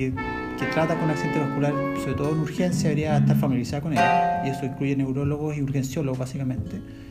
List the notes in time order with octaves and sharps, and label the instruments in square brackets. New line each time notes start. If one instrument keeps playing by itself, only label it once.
[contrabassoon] B1 [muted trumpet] A4
[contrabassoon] A#1 [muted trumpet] C4
[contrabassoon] F2 [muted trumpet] A4
[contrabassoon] A1
[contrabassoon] F#2 [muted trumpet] C#5
[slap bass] B3
[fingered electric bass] A#1 D3 G3
[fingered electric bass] C#3 [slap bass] G#3 A3
[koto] F3 F#3 G4 D#5